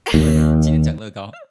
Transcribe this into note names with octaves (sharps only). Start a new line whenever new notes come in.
D#2